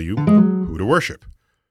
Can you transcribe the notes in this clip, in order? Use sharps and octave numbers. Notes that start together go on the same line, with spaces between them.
D3
G#3
F#3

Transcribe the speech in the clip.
you who to worship.